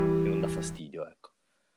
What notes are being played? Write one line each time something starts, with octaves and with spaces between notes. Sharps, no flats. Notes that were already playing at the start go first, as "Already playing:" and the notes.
Already playing: E3 G3